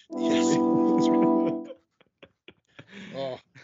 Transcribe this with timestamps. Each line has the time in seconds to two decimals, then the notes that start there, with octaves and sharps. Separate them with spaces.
0.13 G3 B3 D4 E4